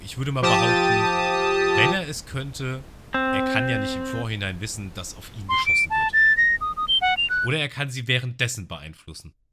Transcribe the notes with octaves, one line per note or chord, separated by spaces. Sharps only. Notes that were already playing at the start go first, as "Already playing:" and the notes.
F3 G4 A5 D#6
C4
C6
D7
A5
A6
A#6
D#6
D#6
G7
F#5
F7
F#6